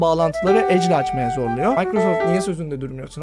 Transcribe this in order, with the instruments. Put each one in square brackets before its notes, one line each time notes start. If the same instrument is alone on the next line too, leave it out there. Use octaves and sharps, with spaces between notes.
[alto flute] D5
E5
[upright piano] G4 [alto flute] F#5
[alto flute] G5
F#5
E5
F#4
[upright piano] A4 [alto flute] E5
[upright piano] G4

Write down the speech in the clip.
bağlantıları Edge'le açmaya zorluyor. Microsoft niye sözünde durmuyorsun?